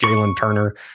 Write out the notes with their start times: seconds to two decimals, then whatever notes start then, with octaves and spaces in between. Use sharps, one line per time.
0.04 C#6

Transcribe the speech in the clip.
Jalen Turner.